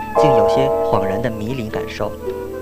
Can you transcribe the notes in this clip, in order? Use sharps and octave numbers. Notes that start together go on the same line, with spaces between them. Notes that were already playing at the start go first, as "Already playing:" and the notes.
A#4 D5 E5 G#5 C6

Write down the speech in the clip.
竟有些恍然的迷离感受，